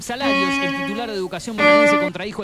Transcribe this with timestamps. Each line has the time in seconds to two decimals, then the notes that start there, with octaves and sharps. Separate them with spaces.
0.22 C#4
1.58 D4